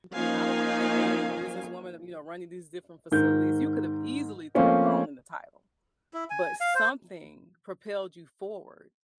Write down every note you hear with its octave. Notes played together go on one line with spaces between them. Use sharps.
F3 A#3 C#4 D#4 F5 G#5
G#2 D#3 A#4 G6
F3 A3 A#3 C4 C#4 F4
E4
G#5
F5
C5